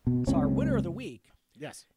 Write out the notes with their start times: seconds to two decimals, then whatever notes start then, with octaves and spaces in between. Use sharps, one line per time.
0.07 B2
0.27 F#1 C#2 C4 C#4